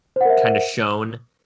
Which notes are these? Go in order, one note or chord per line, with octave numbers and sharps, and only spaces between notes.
A#4 C5 E5 F#5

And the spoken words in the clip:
kind of shown